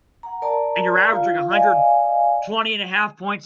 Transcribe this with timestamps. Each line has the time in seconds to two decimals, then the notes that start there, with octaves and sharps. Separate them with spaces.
0.23 F#5 A#5
0.42 A#4 D5 A5 A#5
1.12 F4 F5
1.51 D5 D#5 F5 G#5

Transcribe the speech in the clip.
And you're averaging 120 and a half points.